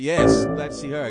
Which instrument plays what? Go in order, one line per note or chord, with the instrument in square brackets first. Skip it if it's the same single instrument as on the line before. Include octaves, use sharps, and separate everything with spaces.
[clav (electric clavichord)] A1 D5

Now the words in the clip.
Yes, I'm glad to see her again.